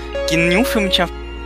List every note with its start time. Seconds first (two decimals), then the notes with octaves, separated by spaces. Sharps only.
0.15 C#5